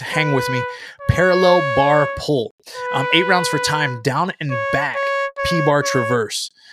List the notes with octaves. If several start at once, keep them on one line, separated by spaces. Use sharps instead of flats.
B4
C#5
B4
C#5
C#5
C#5
C#5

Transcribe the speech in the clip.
Hang with me. Parallel bar pull. Um, eight rounds for time, down and back, P bar traverse.